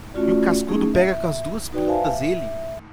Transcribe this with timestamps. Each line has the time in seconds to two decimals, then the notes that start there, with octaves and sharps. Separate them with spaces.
0.14 A3 C#4 F4 F#4 D5
0.68 A3 C#4 D#4 E4 G#4
0.94 E5
1.73 D#4 F#4 B4 D5 G5
1.86 B4 C5 E5 F5 G#5 A5
2.10 E5